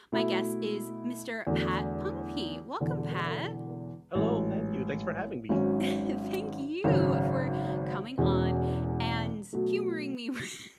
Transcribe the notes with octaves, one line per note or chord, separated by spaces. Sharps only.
B2 A3 E4
E2 D3 F#3 A3 D4
E1 E2 D3
A1 G#2 F#3 A3
G#1 G#2 F#3 C#4
G#1 F#2 C#3 F#3
E1 E2 B2 G#3 C#4
B2 F#3 A3